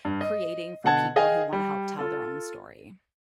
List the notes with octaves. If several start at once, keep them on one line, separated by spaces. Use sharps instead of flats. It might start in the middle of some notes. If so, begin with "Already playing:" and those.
G2
D#5
B2 D3 F#5 A5 G#6
G#4 D#5 F5 G5 G#5
G3
F4 A4